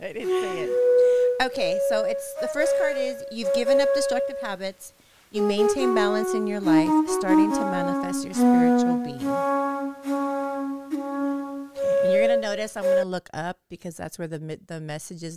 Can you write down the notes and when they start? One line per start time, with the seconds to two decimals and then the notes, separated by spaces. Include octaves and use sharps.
0.23 F#4
0.66 B4
1.52 C#5
2.37 D#5
2.58 C#5
3.43 C#5
3.64 C#5
5.35 G#4
5.57 G#4
5.78 F#4
6.64 D#4
6.85 D#4
7.07 F#4
7.27 D#4
7.49 C#4
8.34 B3
9.20 C#4
10.04 C#4
10.91 D#4
10.95 C#4
11.75 C#5
12.82 C#5